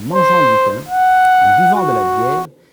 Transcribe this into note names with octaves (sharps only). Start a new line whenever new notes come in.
C5
F#5
F#4